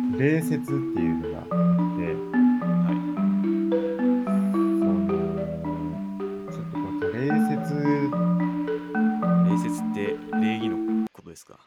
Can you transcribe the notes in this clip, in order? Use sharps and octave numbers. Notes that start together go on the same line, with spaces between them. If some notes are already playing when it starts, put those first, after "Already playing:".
Already playing: B3
A4
B3
E4
B3
A4
F3
D4
G4
B3
F3
D4
G3
E4
B4
B3
G3
E4
G3
G4
D5
D4
G3
G4
E3
D4
A4
A3
E3
D4
F3
D4
A4
A3
F3
D4
A3
A4
A3
E4
A3